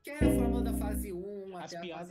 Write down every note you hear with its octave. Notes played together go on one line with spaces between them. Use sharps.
B1 G3 B3 C#4 D#4